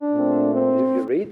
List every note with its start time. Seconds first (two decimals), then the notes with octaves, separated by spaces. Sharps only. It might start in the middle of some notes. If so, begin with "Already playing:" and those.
Already playing: D4
0.13 A#2 A3 C4
0.54 C4